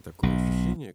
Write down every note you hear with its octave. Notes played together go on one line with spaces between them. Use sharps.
B1